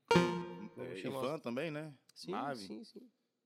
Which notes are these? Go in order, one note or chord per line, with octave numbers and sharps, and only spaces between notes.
F3 A#4